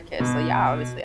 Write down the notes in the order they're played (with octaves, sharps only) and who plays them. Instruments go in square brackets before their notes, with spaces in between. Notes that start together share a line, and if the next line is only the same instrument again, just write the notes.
[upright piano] B2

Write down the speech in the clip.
kiss. So yeah, obviously